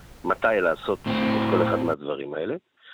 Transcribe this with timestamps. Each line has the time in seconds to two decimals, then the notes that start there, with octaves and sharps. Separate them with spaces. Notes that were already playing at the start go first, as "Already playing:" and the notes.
1.06 A2 C4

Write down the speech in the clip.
מתי לעשות את כל אחד מהדברים האלה.